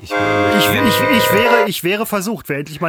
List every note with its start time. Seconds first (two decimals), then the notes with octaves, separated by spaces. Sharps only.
0.11 D#4 G#4 C5 F5 C#6 D6
0.77 B4 C5 D#5
1.44 G#4 A#4 B4 D5 F5 B5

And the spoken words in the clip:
Ich äh, möchte Ich, gern, ich, ich, äh, wäre, ich wäre versucht, wäre endlich mal